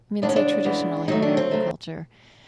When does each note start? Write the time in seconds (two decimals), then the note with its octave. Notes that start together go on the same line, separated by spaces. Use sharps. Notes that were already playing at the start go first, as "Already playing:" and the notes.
0.22 C#3 E3 G#3 B3 D4
0.29 C#4
0.36 D4
0.65 C#3 E3 G#3 B3
1.08 C#3 F#3 A3 D#4
1.22 D4
1.37 C4
1.51 C#3 F#3 A3